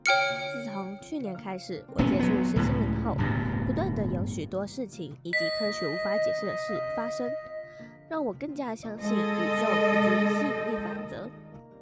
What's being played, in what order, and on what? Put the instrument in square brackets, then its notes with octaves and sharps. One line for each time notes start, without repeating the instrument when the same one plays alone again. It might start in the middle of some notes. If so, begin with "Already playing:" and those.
[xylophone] C#5 G5 F6 C#7
[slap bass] E1 A#2 B3 C#4
F#3 B3
C#2 A2 C#3
D1 G2 B2
[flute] D#5 [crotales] B6
[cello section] G#3 A4 D#5